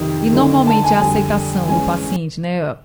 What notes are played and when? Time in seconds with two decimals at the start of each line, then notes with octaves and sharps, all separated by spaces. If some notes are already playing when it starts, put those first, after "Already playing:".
Already playing: F2 C3 D#3
0.33 D3 F#3 A#3 D#4
0.67 A5
0.84 G#5
1.00 F2 D3 G3 G#5
1.69 E3 G#3 C#4 G#5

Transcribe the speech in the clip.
E normalmente a aceitação do paciente, né?